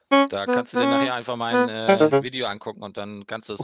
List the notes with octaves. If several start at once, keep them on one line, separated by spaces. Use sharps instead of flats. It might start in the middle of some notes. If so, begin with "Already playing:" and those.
C#4
B3
B3
C#4
B3
G3
D#3
C#3